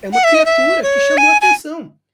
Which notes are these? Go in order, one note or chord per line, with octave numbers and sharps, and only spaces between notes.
F#5
E5
D#5
E5
C#5
G#5
G#5